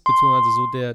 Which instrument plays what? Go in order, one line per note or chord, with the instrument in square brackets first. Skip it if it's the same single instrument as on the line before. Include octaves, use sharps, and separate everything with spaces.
[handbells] C6